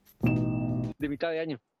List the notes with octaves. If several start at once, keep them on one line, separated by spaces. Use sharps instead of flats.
A1 B2 D#4 E7